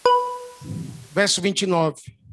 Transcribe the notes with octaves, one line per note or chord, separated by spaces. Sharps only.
B4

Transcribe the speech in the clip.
Verso 29.